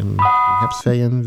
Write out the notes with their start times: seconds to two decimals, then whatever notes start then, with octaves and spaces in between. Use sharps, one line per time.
0.19 B5
0.22 D#6
0.25 F#5